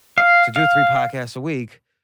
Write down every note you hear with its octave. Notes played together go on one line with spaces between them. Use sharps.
F5
F5